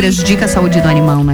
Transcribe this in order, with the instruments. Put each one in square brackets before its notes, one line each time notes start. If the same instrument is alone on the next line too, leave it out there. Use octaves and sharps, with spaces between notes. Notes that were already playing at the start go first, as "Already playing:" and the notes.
[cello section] E3 G3 B3 [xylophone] B4
[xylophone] C#5
E5
B4 B5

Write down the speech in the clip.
prejudica a saúde do animal, né?